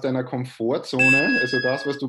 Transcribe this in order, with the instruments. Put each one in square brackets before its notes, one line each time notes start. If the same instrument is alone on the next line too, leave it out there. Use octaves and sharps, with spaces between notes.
[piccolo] G#6 [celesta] E7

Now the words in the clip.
deiner Komfortzone, also das, was du